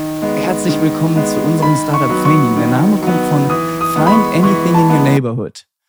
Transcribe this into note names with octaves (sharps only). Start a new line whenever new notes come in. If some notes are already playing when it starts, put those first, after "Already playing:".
Already playing: D#3
G#3 B3
D#3
G#3 B3
D#3 B5
C#6
F#3 B3
C#6
D#3
F#3 B3
E3 D#6
D#6
G#3 B3
B5
C#6
E3 C#6
A5
G#3 B3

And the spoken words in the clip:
Herzlich willkommen zu unserem Startup Fainin. Der Name kommt von Find Anything in Your Neighborhood.